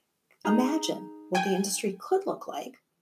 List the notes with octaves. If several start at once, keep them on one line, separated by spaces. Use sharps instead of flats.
D#4 G#4 A#5
G5 G#5